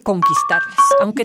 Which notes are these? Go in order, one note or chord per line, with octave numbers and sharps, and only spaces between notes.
C#6
D6
G6
C#6
C#5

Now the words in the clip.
conquistarlas. Aunque